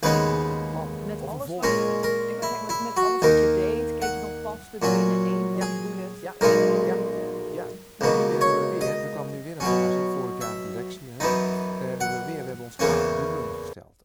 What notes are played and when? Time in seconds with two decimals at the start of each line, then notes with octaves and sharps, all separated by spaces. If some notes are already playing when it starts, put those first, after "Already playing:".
0.03 D#2 C#3 G#3 B3 B4
1.63 A#2 G#3 C#4 A#4
2.03 A#4
2.42 E4
2.69 E4
2.97 F#4
3.22 D#2 D#3 A#3 A#4
4.02 F#5
4.82 A#2 F#3 C#4
5.61 G#4
6.41 B1 A#2 G#3 D#4 A#4
8.01 C#2 B2 A#3
8.41 C#5
8.81 D#5
9.60 B2 F#3 C#4
10.41 E5
11.20 F#2 E3 B3 D#4
12.01 F#5
12.79 E2 C#3 E3 A#3 C#4